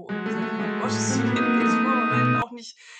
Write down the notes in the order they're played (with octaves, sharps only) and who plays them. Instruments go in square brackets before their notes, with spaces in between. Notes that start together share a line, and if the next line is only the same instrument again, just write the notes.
[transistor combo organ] F#3 [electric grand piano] G#3
[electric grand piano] A3
[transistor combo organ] F#3
[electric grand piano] A3
[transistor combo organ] F#3 [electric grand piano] G#3
[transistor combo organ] A2
[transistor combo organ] F#3 [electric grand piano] C4
[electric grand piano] A#3
B3
[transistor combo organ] D#4
[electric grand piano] A#3
[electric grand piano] A3 [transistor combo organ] D#4
[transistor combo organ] D#4
[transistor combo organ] B2 [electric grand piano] A3